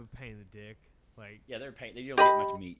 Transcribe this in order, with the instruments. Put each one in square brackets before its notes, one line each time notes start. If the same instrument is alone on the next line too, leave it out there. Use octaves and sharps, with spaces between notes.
[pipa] G4 D#5 B5